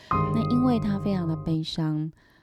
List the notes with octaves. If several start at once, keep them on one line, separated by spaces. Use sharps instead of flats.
G1 G2 D#3 G#3 C6 D#6